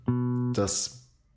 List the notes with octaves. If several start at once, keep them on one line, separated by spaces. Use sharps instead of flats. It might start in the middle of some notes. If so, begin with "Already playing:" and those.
B2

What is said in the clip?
das